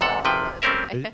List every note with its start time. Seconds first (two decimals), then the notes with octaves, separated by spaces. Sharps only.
0.01 E2 G#2 C3 A4 F#5
0.25 G#1 C3 F3 B4 G5
0.62 G3 A3 C4 C#4 A#4 E5